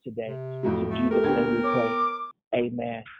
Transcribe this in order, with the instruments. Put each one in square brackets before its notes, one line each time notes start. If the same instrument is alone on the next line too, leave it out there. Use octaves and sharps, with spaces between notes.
[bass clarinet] C3
[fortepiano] F2 A2 F#3
[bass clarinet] A3
[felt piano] A3 G4 A4 [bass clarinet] A#4
[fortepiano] D2 G4 [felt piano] B3 G5 G#6
[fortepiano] C#5 [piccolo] D6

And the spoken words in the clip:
today. It's in Jesus' name we pray. Amen.